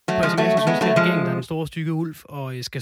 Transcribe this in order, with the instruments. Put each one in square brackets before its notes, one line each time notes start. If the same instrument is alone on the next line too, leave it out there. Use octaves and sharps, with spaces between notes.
[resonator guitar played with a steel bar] F#3 A3
F3 G#3
F#3 A3
A3
G#3 B3
F#3 A3
F3 G#3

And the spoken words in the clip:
på sms'en synes, det er regeringen, der er den store stykke ulv, og øh, skal